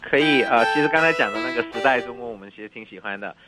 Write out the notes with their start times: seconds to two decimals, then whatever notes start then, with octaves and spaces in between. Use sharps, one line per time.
0.19 E4 G5
0.57 A4 G5
0.96 B4 E5
1.35 E4
1.73 G4 D5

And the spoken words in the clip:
可以啊，其实刚才讲的那个时代中国，我们其实挺喜欢的。